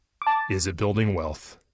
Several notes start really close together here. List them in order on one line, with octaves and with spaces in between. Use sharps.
D6 A5 A6